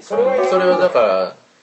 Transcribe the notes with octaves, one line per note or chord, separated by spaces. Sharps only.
C5 C#5 G#5 C#6
E4 A#4 C#5 C#6
F#4 C#5 E5 G5 D6
F#4 G5 D6
D4 B4 G#5 D6